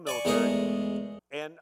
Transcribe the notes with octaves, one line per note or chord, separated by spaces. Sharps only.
D5 G#5 C#6
E2 G#3 A3 A#4 C#6 D#6